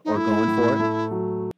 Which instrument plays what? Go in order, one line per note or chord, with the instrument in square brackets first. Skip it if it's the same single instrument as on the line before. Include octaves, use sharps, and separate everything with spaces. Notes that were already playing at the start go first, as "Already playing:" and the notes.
[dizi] D#4
[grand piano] A3 [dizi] E4
[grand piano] A2
A3
F#3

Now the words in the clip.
or going for it?